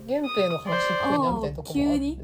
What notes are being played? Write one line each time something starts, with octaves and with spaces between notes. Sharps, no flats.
D#6
C5 D5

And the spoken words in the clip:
源平の話っぽいなみたいなところもあって急に？